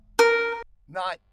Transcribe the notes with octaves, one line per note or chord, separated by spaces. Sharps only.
A#4